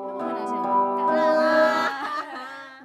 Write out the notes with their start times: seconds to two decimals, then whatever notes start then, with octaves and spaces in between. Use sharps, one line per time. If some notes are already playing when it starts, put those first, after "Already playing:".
Already playing: G3 C4
0.19 B3 E4
0.64 G3
1.08 B3 D#4
1.52 D#4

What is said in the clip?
É uma homenagem ao Melo. Ah.